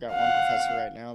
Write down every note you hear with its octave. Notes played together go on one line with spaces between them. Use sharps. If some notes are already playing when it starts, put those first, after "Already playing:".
F5 F#5